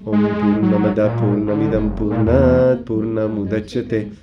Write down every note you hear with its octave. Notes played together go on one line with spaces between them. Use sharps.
G#3
F#3
A#2
D3
F1
A#2
E2